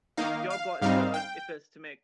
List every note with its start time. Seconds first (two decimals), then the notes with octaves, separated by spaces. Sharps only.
0.17 D#3 A#3 D#4 F5
0.50 F5
0.81 G#2 G3 C4 D#4 F5
1.14 G5